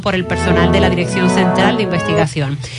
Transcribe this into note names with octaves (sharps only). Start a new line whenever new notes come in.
E2 B2 A3 A4
B2 F#3 A3 B4
G#2 G#3 C#5